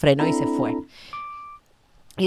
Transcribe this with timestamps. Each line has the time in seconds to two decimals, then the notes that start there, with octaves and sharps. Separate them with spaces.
0.19 C4 D4 E4 A4 A#5 B5
1.13 D6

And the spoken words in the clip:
frenó y se fue. Y